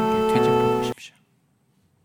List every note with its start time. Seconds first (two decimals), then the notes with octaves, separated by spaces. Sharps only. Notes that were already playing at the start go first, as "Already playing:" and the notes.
Already playing: F#3 A3 A4
0.35 B2